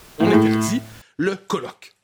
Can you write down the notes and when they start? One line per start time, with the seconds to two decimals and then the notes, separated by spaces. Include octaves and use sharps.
0.20 A2
0.27 G#3
0.33 A2